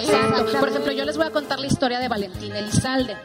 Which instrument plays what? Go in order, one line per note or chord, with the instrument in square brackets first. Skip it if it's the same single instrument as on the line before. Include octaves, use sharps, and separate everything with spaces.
[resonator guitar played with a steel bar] A3 G#4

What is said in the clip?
Exacto. Por ejemplo, yo les voy a contar la historia de Valentín Elizalde.